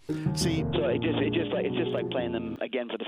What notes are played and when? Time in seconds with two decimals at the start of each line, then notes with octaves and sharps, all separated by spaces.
0.09 D#3
0.26 D#2
0.41 F1
0.58 A#3
0.74 F3
0.90 A#2
1.05 A#1
1.22 G#3
1.38 D4
1.53 F#3
1.70 B2
1.86 G#4
2.01 F3
2.17 F2